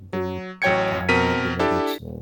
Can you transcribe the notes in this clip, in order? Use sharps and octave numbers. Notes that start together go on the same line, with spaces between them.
F#3
A1 F#3 C#5 G5 G#6 C#7
B2 C4 A#4 A#5 B6 D#7
D4 E4 G4 A4